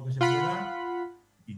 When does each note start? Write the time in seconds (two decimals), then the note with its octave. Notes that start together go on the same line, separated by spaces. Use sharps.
0.21 F4 F#5 B5